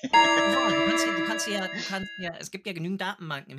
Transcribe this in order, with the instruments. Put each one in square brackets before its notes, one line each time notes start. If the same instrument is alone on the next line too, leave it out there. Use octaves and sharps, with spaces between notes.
[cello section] E4 D5 [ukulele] A#5 [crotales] G#6 C7 F7